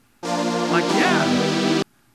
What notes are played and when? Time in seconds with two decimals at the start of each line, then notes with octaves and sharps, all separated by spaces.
0.23 F3 A#3 D4 F4
0.88 D#3 G3 B3 E4 G4